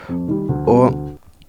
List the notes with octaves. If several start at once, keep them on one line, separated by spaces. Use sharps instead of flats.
F2
D#3 G3
D2
C3 G3 B3
D2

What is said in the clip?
Og,